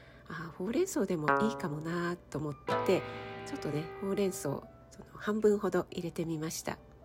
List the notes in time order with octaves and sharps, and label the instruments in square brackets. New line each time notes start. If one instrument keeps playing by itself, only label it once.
[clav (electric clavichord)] C#3
[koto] A2 A3 B3 [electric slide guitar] G4 D#5 [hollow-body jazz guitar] B4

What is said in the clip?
あほうれん草でもいいかもなと思ってちょっとねほうれん草その半分ほど入れてみました。